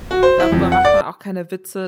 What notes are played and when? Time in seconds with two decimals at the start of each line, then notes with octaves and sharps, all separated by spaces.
0.11 F#4
0.23 C5
0.40 E4
0.52 F2
0.72 F#5
0.85 D5